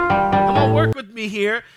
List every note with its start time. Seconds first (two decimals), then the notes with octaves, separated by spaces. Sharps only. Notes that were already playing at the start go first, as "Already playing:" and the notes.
Already playing: F4
0.10 G3
0.32 G3
0.55 A2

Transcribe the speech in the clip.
Come on, work with me here.